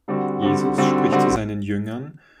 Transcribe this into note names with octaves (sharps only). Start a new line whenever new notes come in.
D3 G3 C4 F#4
D3 G3 C4 F#4
D3 G3 C4 F#4
D3 G3 C4 F#4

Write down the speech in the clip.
Jesus spricht zu seinen Jüngern